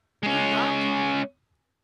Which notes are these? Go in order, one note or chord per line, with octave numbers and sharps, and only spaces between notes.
G#3 C#4